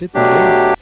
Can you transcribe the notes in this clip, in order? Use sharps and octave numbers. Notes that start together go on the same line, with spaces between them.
B2 F#3 A3 D4 G4